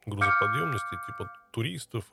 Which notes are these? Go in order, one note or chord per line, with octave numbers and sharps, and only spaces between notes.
F5 D6 F6 G6 C#7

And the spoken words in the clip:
грузоподъемности, типа туристов